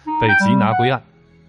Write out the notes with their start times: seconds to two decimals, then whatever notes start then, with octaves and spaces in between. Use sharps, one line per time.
0.07 D#4
0.29 G5
0.40 G3
0.71 F#5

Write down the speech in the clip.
被缉拿归案。